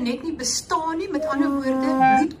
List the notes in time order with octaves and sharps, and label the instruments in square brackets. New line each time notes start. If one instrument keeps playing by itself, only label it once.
[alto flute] D#5
C#4
C4
[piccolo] G5